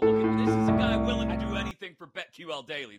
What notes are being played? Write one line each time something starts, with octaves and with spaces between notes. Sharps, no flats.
A2 A4
A2
A2
C2